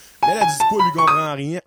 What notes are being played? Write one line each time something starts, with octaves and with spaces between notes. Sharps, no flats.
G#5
G#5
A5
B5
C#6
D#6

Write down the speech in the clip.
mais elle a dit quoi, lui comprend rien.